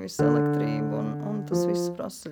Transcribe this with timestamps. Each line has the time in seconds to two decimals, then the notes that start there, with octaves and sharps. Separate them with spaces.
0.19 D3
1.52 F3